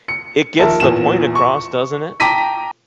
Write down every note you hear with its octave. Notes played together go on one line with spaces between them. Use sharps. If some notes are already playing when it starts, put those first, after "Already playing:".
C#7
D#2 F3 A#4 E5 A5
E2 A#2 E7
C#6
G5 A5 A#5 D6 B6 D#7